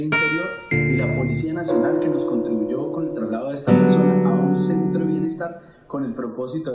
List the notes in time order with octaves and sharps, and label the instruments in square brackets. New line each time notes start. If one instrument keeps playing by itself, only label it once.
[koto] A#4
[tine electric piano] D2 A#2 D3 C7
D#4 F4 B4 C#5
[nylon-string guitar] D3 F#3 G3 B3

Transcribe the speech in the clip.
Interior y la Policía Nacional que nos contribuyó con el traslado de esta persona a un centro de bienestar con el propósito